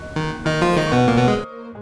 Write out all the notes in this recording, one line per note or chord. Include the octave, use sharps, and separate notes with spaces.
D#3
D#3 D#4
F3 F4
D#3 D#4
B2 B3
A#2 A#3
B2 B3
G#3